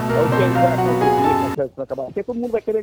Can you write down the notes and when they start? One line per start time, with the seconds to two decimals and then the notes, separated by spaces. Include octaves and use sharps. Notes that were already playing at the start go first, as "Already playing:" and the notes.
Already playing: B2 A3 B3 A4
0.09 A#3 A#4
0.25 B2
0.32 C4 C5
0.55 F#3 F4 F5
0.78 F#4 F#5
0.85 B3
1.01 G#4 G#5
1.17 F#2
1.24 A4 A5